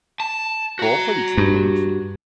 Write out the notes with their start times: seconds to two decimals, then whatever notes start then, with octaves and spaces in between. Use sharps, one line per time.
0.20 A5
0.79 F#4 A#5
1.37 G2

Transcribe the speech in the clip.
国惠子奔举，